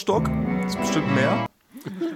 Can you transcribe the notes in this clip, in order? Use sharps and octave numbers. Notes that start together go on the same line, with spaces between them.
D2 C3 D#3
C#2 B2 F#3
C#2 B2 G3 C4 E4
A#2 G3 A#3 C#4 E4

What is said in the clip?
Stock, ist bestimmt mehr.